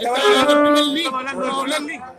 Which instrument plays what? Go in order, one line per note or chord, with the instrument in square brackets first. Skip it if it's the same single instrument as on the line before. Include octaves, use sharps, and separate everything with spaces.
[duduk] G#4
C4
D4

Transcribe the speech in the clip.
Estamos hablando del primer link.